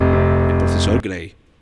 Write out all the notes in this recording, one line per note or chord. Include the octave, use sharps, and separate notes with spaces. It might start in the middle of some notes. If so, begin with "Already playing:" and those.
Already playing: F1 C3
C3